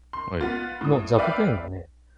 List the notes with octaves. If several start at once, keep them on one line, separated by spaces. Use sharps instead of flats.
C6
B3 F4
A2 D#6
B4 D5 E5 F5 G5